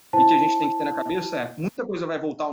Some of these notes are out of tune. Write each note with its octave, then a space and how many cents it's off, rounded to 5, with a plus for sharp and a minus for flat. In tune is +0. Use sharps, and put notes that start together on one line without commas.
E4 +0 C5 +20 A5 +0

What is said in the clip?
e que a gente tem que ter na cabeça é muita coisa vai voltar ao